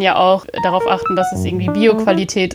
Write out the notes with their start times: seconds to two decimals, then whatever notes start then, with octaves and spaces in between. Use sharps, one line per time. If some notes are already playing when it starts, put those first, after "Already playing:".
0.58 A#5
0.80 A#4
1.06 E6
1.20 F#5
1.35 F#2
1.55 G#2
1.68 D4
1.90 A3
2.09 E4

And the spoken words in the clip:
ja auch darauf achten, dass es irgendwie Bioqualität